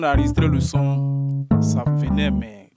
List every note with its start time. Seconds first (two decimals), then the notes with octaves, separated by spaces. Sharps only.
0.14 C2 A2 D4
0.37 E2 G2 C3 E3
0.75 C#3
1.51 G#2 D#3 A3
1.86 D3
2.06 D2 G3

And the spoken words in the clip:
on a enregistré le son, ça venait, mais